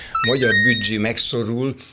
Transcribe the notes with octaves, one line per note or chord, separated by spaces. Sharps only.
E6
A#6
B6
G6
A#6